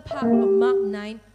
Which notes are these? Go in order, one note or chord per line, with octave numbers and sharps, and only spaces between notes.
E5
A#3
G4